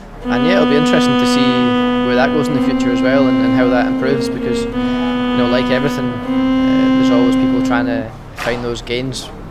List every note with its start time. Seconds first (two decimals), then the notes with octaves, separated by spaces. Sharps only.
0.25 B3
2.50 C4
4.01 A#3
4.38 A#3
4.76 B3
6.27 C4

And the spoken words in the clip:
And yeah, it'll be interesting to see where that goes in the future as well, and, and how that improves because you know, like everything, uh, there's always people trying to find those gains,